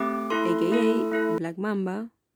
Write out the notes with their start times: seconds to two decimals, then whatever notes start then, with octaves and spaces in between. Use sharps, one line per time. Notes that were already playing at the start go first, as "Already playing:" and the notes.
Already playing: A3 C4 G4 D6
0.30 A3 E4 A4 C6
0.71 A3 E4 A4
1.11 A3 E4 A4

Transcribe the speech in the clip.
a.k.a. Black Mamba,